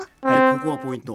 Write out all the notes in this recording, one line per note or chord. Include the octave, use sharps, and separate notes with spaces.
C4